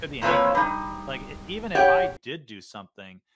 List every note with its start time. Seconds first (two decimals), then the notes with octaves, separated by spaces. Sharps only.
0.22 F2 A#2 E3 F3 B4 C#5
0.55 G3 D#4
1.75 G4 C#5 F#5 G5